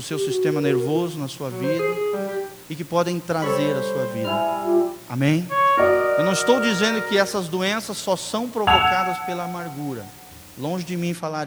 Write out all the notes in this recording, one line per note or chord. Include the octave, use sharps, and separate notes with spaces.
G4
F#4
A#4
F#4
A#4
F4
F#3
C5
G#4
G#4
G3
G4
G3 A4 C5 C#5 B5
G3 E4 G#5 F6
F4 G4
C#5
F#4 A#4 D5 D#5
F#5 A5 E6 G#6 F7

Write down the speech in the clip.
seu sistema nervoso, na sua vida, e que podem trazer à sua vida. Amém? Eu não estou dizendo que essas doenças só são provocadas pela amargura, longe de mim falar